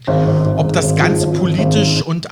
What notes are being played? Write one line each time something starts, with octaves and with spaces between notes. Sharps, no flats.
G#1
G#1
G#1
G#2
G#1
F3
G#1
G#1
G#1
G#1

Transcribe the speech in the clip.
Ob das Ganze politisch und